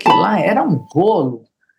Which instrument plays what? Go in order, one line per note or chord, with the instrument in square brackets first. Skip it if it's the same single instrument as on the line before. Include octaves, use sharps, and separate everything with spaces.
[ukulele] A5 B5